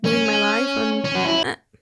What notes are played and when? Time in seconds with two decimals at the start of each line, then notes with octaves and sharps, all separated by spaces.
0.05 C#4
1.04 C#4
1.15 F#4
1.24 E4